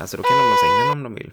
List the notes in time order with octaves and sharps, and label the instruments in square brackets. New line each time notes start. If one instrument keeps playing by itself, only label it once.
[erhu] B4